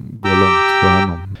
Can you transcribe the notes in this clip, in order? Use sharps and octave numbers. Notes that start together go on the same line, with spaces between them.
G4 G5 A#5 D6 E6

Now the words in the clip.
gå långt för honom.